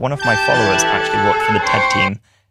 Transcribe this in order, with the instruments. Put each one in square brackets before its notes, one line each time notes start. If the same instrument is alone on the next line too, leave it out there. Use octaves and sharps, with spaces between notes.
[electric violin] G4 [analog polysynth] A5 G6
[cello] E3 [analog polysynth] A5 F#6 G#6
[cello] A4
[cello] C5 [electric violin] G5 C#6